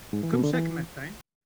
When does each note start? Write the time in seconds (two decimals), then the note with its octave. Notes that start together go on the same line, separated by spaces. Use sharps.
0.13 G#2
0.23 E3
0.33 B2
0.44 D3
0.54 E3